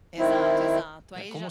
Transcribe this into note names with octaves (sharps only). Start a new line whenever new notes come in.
D#3 C4 E4